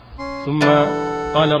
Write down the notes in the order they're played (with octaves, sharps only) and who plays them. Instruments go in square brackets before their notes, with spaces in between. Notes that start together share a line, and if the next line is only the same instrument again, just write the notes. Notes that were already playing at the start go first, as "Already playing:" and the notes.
[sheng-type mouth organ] C#4 C6
[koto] E3 G3 D4 [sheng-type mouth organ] A4 F#5